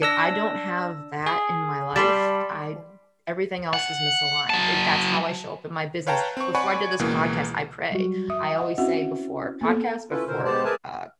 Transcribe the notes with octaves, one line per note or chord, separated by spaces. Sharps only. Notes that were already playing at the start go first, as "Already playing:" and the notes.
D4 E6 A#6
G#4
G3 A5 B5 C6
F#5
F#3 A5
B4 C#5 F5 G5 A5 A#5
C4 C#6
C#5 D5 F#5 G#5 B5 C#6
C#2 B2 E3 A#3
F#3 G3 F#4
E5 D#6
D#5 F#5
C4 C#4 E4 F#4 E5 F#5
A#3 B3 A4
C#4 E4 F4 A4 B4
B2 D3 A#4 C5
G#3 B3 G4 C5 D5 A5
G#4 A#4 B4 E5 G#5 A5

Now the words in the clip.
if I don't have that in my life, I everything else is misaligned. It, that's how I show up in my business. Before I did this podcast, I pray. I always say before podcasts, before uh,